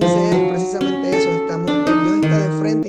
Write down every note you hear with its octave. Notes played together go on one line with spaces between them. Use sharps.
F3
F#3
C#4
A4
D4
D#4
D#3